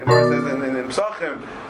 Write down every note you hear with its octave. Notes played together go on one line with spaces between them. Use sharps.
B2 D#3 D5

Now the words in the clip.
Gemara says in, in, in Psachim,